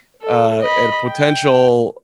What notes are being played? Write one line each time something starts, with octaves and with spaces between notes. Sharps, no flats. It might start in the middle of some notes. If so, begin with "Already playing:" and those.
A4
D#5 B5
G5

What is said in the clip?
uh, at a potential.